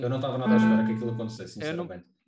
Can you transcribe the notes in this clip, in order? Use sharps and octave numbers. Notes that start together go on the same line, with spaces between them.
A3